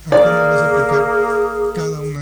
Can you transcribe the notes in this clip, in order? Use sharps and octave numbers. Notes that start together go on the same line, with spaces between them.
A#3 G#4 D5